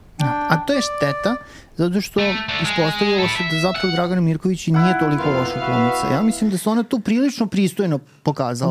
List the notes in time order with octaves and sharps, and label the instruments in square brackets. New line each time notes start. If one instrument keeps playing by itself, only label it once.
[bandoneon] D4 G5
D5
[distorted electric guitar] A3
A3 D4
G#3
E4 A4
E5
F#5
[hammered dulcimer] E4 F#5
[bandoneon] F2 A#3 F4 [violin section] B3 F5
[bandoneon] F#4 B4 E5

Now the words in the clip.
Da. A to je šteta, zato što ispostavilo se da zapravo Dragana Mirković i nije toliko loša glumica. Ja mislim da se ona tu prilično pristojno pokazala.